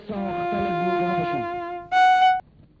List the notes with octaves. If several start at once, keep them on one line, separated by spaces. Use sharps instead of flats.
F4
F#5